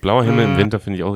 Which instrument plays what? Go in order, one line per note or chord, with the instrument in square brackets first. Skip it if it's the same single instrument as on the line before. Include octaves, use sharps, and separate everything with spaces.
[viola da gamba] C#3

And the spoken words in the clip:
Blauer Himmel im Winter finde ich auch.